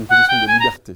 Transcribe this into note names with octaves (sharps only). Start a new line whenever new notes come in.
F#5
G5
G#5
A#5